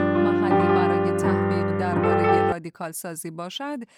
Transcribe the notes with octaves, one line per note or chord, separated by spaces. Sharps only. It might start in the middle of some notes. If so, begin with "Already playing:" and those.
Already playing: G2 F3 D4
F4
G2 F3 G4
F4
G4
G2 F3
G2 F3 F4
A4
G4
A4
G4